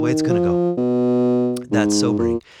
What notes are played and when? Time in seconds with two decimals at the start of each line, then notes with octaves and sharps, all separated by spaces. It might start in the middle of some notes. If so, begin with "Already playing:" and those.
Already playing: D#3
0.29 F3
0.78 B2
1.71 G#2
2.19 A#2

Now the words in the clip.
way it's going to go. That's sobering.